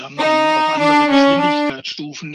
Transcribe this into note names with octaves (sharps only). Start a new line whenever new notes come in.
D#4
D4
C#4
D4